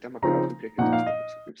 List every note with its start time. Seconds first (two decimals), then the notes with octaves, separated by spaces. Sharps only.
0.22 C#3 F3 C4 D#4 A#5
0.78 A#2 F3 A#3 D#4 F#5
0.93 F5
1.06 D#5